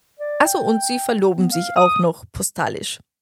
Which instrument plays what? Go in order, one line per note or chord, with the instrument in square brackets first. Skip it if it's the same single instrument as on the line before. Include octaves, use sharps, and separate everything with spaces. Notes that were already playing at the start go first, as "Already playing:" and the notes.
[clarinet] D5
G5
B3
F5
D#6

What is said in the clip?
Achso, und sie verloben sich auch noch postalisch.